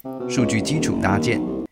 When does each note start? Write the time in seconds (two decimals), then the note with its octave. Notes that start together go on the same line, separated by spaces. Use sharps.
0.05 C3
0.19 B2
0.37 C#2
0.59 A1
0.73 D#1
0.91 F#1
1.07 D#2
1.33 B1
1.47 C2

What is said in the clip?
数据基础搭建、